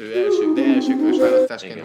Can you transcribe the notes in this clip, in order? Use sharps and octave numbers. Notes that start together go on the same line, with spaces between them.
F#4
G#4
F4
D#4
C#4
C4
C4
D#4
F#4
C5